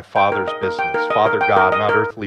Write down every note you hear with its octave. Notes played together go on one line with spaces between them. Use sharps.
G5
A#4
D#5
A#4
G5
A#4
D#5
A#4
G5
A#4
D#5
A#4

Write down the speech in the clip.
Father's business. Father God, not earthly